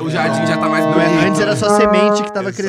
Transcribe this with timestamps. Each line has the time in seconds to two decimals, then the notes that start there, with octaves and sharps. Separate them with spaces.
0.16 D#3 A3
1.65 G#3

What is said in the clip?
O jardim pronto. já tá mais Não é- bonito. antes era só semente que tava Exato.